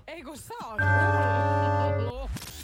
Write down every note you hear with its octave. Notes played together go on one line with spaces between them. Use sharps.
G2 C#3 D4 G6